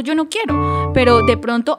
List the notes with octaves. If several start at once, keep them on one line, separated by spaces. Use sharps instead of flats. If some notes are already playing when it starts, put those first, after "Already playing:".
F2 D3 D4 C#6
C3 D6